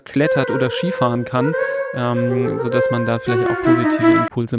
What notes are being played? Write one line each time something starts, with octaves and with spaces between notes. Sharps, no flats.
C5
B4
A#4
B4
C5
C5
A#4
B4
C5
C#5
C5
G4
A4
A#4
C5
F#4
F4
E4
D#4
E4